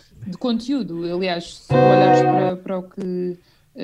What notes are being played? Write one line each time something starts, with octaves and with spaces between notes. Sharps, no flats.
C#3 B3 D#4 F#4 B4 C5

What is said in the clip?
de conteúdo. Aliás, se tu olhares para, para o que